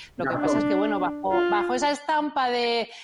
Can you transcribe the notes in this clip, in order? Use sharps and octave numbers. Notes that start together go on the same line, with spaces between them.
D4
F4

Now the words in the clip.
Lo que pasa es que, bueno, bajo, bajo esa estampa de,